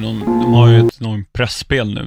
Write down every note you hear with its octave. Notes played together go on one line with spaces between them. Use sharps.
G#4
F3 A#3 F4
A#2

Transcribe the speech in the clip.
De, de har ju ett någon pressspel nu.